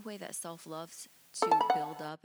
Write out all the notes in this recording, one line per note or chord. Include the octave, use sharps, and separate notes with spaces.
A4
A5
B5
F#5